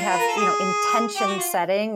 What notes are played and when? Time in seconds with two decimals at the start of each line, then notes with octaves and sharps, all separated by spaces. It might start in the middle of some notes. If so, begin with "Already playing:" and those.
Already playing: F4
0.10 B4
0.19 A#4
0.28 A4
0.37 G#4
1.16 G4
1.27 F#4
1.38 F4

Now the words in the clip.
have you know intention setting.